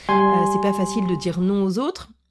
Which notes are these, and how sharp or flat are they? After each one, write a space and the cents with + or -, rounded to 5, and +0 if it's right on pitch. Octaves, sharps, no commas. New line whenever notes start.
G3 +0 G#5 +0 C6 +0